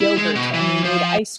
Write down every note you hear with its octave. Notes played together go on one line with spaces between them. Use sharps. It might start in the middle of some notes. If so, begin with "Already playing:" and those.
E4
G#3
B2
E3
F3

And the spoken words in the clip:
yogurt and we made ice